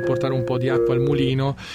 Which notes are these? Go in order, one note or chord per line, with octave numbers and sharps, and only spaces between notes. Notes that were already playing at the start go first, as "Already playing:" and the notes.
Already playing: F4 C5 G#6
F4 A#4